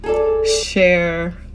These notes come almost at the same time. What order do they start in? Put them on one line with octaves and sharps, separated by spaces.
G#4 A4 D5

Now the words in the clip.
Cher